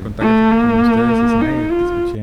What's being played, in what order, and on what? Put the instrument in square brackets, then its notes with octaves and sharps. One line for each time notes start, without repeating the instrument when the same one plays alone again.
[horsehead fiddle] A3
A#3
D#4
F4